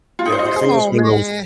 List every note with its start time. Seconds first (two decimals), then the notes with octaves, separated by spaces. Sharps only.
0.19 F4
0.26 D#4
0.32 C5
0.39 D#5
0.46 C5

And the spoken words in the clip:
Yeah. I Come think it's on, one of those man.